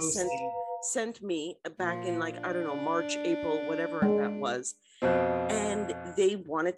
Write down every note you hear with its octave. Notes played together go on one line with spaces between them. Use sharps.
B4 F5 A#5
A#2 F3
D4
G#3
F2 B2 C4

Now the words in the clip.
sent sent me back in like I don't know March, April, whatever that was, and they wanted